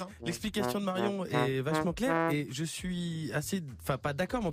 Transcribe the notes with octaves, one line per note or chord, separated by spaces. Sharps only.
A#2
B2
A#2
B2
D#3
E3